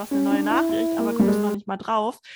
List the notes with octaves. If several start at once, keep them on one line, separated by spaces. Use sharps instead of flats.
C#4
D4
E4
E4
A#3
G3
G#3